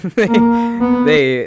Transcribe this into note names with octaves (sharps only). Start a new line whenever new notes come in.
A#3
B3